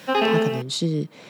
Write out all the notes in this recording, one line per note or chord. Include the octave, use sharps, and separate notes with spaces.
C4
G#4
A3